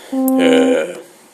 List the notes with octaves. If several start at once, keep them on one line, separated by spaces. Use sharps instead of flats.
C4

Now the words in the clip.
é,